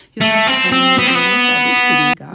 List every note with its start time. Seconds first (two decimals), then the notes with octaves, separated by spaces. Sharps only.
0.21 A3
0.48 C4
0.72 C4
0.99 B3
1.08 C4
1.15 B3